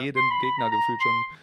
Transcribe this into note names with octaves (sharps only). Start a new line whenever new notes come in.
C6
B5
B5
A#5
A#5
C6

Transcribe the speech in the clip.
jeden Gegner gefühlt schon